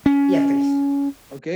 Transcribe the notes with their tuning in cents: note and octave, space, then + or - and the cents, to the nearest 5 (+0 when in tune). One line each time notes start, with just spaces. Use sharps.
C#4 +20